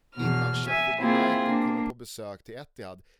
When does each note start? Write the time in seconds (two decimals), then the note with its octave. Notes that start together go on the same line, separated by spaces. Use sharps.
0.15 E2 B2 F6
0.66 E5 G#5
0.99 A#3 C4 E4 F4 G#4
1.44 A#3 D4